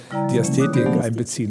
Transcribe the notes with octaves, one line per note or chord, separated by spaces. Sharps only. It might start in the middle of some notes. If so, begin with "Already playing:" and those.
C#3 G3 E4 D5 G5 A#5
C3 F3
E3 A3 A#3 C#4
C#5 D6 D#6 F#6
B3 D4 G4 C5 D5 G6
A#2 D#3 F3 F#3 A3 B3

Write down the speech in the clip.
die Ästhetik einbeziehen.